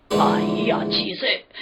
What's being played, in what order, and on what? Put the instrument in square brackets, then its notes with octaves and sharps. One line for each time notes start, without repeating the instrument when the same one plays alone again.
[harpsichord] A#1 E2 G#2 D3 E3 G#3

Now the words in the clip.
哎呀，七岁，